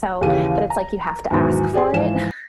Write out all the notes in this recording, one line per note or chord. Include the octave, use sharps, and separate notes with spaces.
D#2 C#3 E3 G4 D#7
A#5
E2 G#2 B2 D#3 E3 F#3
G4 G#4 D5 G#5 C6
G#2 E3 F3 G#5 E7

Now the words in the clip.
So, but it's like you have to ask for it.